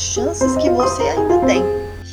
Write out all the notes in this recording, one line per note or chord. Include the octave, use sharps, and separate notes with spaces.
G#4
C4 C5
D#5
F4 F5
D#6
C5 C6
A#4 A#5
G#4 G#5
F4 F5
C4 C5
G#4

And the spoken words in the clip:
chances que você ainda tem.